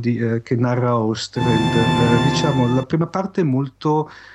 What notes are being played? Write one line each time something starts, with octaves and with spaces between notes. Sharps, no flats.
E2 C3 D#3 F3 A5 A6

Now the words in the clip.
di, eh, che narra Ostreld. Eh, diciamo, la prima parte è molto...